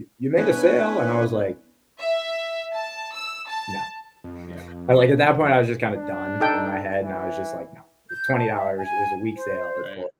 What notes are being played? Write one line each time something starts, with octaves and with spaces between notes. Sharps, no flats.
B3 C#4 D4 E4 B4 G#5
E5
A5
E6
A5
F2
D4
D#4 A4 G5
E3
G6
A5
E5
G#5
C5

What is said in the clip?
You made a sale?" And I was like, "No." Yeah. I, like at that point, I was just kind of done in my head, and I was just like, "No, it's twenty dollars. It was a week sale. It's right.